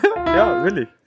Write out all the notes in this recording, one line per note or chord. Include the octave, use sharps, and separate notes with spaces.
F4
E4
F4